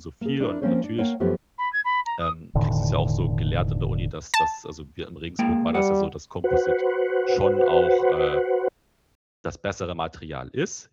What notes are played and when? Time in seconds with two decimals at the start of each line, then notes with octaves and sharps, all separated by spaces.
0.21 A#3 G#4
0.40 D4 E4 A#4
0.62 F3 A#3 C4 C#4 C5 C#5
0.84 D4
0.98 A#3 C#5 F#5 G5
1.20 F#2 F3 A3 B3 G4
1.58 B5
1.73 G#6
1.85 B5
2.06 A#5
2.20 D#6
2.55 E1 A2 D3 D#3
4.34 A5
5.39 G#3 A#3 G5
5.75 G3 F#5
6.44 F#4 B4 C5 F#5